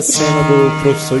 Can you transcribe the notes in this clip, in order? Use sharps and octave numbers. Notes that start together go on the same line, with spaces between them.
D#3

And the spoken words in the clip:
cena do professor